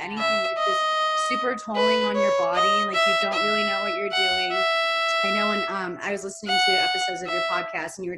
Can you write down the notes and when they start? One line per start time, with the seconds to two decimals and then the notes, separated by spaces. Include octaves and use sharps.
0.18 E5
0.57 D#5
1.75 B4
2.15 C#5
2.55 D#5
2.94 E5
3.33 E5
4.12 F#5
4.52 E5
6.48 F#5
7.27 E5